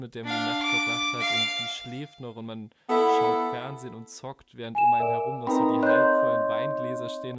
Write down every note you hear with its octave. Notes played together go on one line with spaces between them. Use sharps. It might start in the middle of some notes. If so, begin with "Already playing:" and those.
D4 F5
D6
F5
B3 E4 A4
G#5 E7
A#4 D5 E5
C4 D#4 A#4 B4 G5 A#5 B5
C#5 D#5 C6 F#6 G6